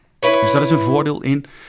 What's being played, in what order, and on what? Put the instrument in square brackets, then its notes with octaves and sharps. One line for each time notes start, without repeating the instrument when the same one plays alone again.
[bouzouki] E4 B4 C#5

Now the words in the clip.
Dus dat is een voordeel in